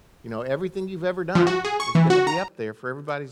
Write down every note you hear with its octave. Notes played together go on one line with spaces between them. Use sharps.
F3
F#4
G#4
C#6
E3
F#4
A#5